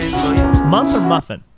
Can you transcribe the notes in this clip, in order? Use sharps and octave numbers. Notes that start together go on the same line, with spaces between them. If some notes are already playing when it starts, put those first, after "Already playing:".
C#3 F#4
C#4
E2
C#4
C#3
E4
F#4